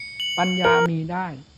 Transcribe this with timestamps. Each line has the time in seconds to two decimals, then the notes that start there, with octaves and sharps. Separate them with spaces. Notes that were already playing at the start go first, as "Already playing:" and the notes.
Already playing: C#7
0.20 F#7
0.64 A#4 F#7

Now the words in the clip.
ปัญญามีได้